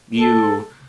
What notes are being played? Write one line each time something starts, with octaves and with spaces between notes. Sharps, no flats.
A4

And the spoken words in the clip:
"You